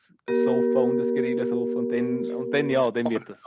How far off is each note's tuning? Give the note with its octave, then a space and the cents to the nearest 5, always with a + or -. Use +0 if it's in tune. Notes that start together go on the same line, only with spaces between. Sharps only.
B3 -45 G4 -35 A#4 +5